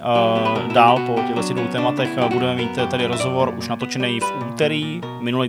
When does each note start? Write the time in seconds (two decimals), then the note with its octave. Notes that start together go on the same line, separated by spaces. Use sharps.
0.15 F#3 G4
0.35 B3 G4
0.45 B4
0.55 B2 A#4
0.70 E4
0.75 B3 F#4
0.88 G4
0.96 B2 F#4
1.16 B3 G4
1.36 F#3 D4
1.56 B3 C#4
1.77 C#3 D4
1.98 B3
2.05 E4
2.18 F#2 G4
2.31 F#4
2.38 F#2
2.58 B3 A#4
2.78 F#2 G4
2.99 F#2 B4
3.13 E5
3.19 F#2 D5
3.40 A#2
3.60 A#2
3.81 B3
4.00 G3
4.21 G3 B4
4.41 A#2
4.62 A#2
4.82 A#2
5.02 B2 A#4